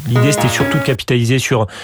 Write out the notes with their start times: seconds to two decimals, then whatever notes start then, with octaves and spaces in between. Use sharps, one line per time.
0.16 G#3
0.38 A#2
0.60 C#4